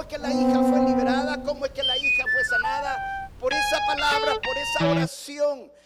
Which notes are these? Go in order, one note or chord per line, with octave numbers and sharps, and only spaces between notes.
B3 C4
G7
D#7
A6
F#6
A5
G5
G#5
F5
A4
A#5
E3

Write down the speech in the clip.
es que la hija fue liberada? ¿Cómo es que la hija fue sanada? Por esa palabra, por esa oración.